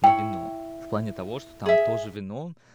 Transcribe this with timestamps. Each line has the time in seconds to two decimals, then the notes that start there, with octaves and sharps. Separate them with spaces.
0.04 E4 C#5 G5
1.66 G#4 E5